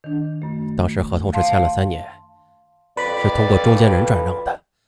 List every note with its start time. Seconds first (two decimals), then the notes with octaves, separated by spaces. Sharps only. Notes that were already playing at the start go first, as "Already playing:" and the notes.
0.04 D#3 D4
0.42 F#2 A3
1.33 F5 A5 C6
2.97 F2 B4 D5 B5